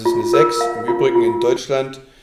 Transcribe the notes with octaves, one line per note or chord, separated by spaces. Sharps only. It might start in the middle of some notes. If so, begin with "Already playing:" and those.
F4
A#4
F5
F4
F4